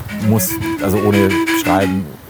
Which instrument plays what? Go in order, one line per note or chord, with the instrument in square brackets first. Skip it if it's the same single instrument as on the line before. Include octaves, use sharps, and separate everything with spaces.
[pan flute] G#3
F#3
F#3
E4
E4
D4
F#4
E4
E4
E4
D4
C#4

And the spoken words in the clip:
muss, also ohne Schreiben,